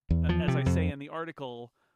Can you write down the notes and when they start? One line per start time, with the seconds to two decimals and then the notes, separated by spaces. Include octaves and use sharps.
0.10 E2
0.29 F3
0.48 C3
0.66 F2